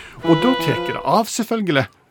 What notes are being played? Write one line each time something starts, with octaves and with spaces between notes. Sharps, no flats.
E3 B4
F3
E3
F3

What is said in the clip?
Og da tar det av, selvfølgelig.